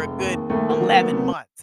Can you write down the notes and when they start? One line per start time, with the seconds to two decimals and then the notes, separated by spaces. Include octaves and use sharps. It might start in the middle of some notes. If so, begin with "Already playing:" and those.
Already playing: F1 G#3
0.19 D#2
0.50 D#2 A3
0.70 A#3
0.80 F#3
0.91 B3
1.11 C3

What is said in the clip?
a good 11 months